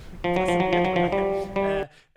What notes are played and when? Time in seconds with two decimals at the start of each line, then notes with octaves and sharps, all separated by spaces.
0.24 F3
0.36 F#3
0.48 F3
0.60 F#3
0.73 F3
0.85 F#3
0.96 F3
1.12 G3
1.56 G3